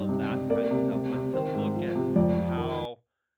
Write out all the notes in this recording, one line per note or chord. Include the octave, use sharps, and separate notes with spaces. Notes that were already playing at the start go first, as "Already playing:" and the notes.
Already playing: G2 D#4
C3
C3
A#3 D5
C3
C3
C3
D#3 C5
G#2
F3
C3
F2 D5
F3
D#3